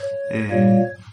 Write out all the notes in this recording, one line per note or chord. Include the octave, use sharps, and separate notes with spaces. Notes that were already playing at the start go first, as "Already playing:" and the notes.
Already playing: C#5
A#2 G3 A#3 C#5